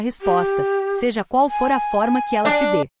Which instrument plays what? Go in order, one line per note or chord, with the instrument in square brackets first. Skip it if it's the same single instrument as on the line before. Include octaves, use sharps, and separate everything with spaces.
[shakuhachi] G4
G#5
[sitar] D4